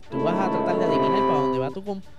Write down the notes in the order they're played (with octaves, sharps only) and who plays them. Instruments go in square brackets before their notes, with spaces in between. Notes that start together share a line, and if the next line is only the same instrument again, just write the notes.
[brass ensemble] C#2 D#3 A3 [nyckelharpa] E4
[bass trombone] C3 [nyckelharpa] B5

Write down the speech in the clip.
Tú vas a tratar de adivinar para dónde va tu,